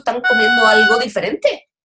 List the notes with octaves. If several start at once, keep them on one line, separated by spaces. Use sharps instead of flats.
F#5